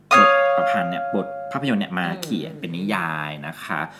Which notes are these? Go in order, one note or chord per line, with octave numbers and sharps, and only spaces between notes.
C#5 F5 D#6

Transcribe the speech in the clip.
บท ประพันธ์เนี่ยบทภาพยนตร์เนี่ยมาอืมเขียนเป็นนิยายนะคะ